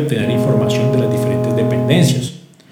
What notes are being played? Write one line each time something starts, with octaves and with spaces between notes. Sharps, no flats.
B2 G#3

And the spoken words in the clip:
obtener información de las diferentes dependencias.